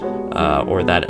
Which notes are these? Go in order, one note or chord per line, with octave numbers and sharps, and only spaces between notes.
G#3 B3 F#4 C#5
F#3 D#4 G#4
B2 B3 G#4